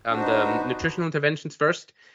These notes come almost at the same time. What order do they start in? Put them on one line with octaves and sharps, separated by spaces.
D4 F#4 C5 D#4 B4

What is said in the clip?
um, the nutritional interventions first